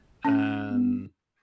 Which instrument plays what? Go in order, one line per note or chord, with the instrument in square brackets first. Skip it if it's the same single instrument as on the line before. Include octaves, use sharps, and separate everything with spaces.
[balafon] C#4
[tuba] B3